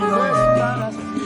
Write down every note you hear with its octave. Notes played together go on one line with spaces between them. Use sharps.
G#4
D5
D5
D#5